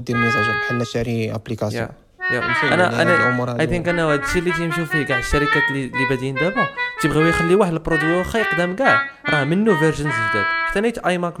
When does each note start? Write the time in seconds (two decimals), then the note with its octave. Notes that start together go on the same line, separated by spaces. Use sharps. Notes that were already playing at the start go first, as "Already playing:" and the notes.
0.14 G#4
2.21 F#4
2.41 F4
2.48 E4
2.56 D#4
2.63 D4
3.04 C#4
3.87 D4
4.08 C#4
4.21 C#4
4.28 D4
4.49 E4
4.70 F4
4.91 F#4
5.11 G4
5.32 A4
5.44 A4
5.53 A#4
5.94 B4
6.36 C5
6.57 C#5
6.77 B4
6.98 A4
7.19 G#4
7.91 F#4
8.01 G4
8.37 F#4
8.43 G4
8.84 C#4
9.26 D4
9.68 D#4
10.06 D#4
10.09 E4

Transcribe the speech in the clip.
دير mise à jour بحال شاري application. yeah yeah فهمتي؟ يعني أنا أنا I think أنا هذا الشيء اللي تيمشيو فيه كاع الشركات اللي بادين دابا تيبغيو يخليو واحد produit واخا يقدم كاع راه منه versions جداد؟ حتى نيت iMac